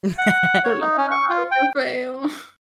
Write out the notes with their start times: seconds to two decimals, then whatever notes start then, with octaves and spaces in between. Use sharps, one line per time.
0.18 F#5
0.64 C#5
0.80 D#4
0.97 C#4
1.11 C#6
1.30 F4
1.51 G5